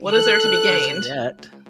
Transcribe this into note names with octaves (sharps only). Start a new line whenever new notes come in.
A4 F#6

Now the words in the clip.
What is there to be gained? Yet,